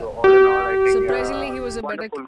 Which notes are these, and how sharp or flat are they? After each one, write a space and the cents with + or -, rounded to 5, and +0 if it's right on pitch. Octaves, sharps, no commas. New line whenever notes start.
G4 -40
G4 -10